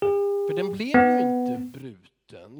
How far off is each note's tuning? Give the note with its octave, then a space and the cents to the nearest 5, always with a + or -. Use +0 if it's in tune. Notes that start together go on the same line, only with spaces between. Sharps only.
G4 +45
B3 +10